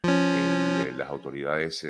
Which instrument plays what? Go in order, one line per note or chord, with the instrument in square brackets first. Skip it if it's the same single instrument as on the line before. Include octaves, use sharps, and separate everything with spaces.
[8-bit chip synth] F3 C#4